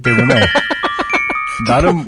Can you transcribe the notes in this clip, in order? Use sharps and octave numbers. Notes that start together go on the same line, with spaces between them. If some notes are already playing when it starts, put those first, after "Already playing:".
F6 B6 D7 E7
G#6 A#6 F#7 G7
A6
D6
C#7 D7
D#6